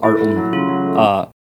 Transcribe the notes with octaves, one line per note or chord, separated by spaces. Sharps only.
A3 E4
A3
F#3
C#3 F4
F#3
A3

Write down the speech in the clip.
our own uh,